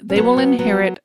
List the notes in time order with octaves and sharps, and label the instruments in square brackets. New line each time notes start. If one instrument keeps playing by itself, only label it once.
[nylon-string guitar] C#4
F#3 B3
B3
F#3 B3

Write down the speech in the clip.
they will inherit